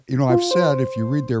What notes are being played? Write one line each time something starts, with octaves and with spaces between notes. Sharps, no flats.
F4
C5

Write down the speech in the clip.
you know, I've said if you read their